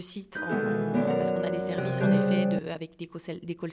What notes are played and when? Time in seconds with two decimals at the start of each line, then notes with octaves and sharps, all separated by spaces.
0.35 D#4 B4 G6
0.49 B2 D#3 G#3 B3 F#4 A4
0.94 F#2 B3 D5
1.07 A#4 F#5
1.78 C3 F3 D#5 G5 F#6
2.00 C#3 G3 G4 C5 A5 F#6